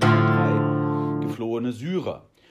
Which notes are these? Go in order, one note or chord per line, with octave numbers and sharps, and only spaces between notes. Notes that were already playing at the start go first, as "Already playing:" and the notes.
A2 D3 F3